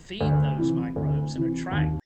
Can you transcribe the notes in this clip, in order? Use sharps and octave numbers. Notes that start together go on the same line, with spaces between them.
D2
C3 E3
D2
C3 E3
D#2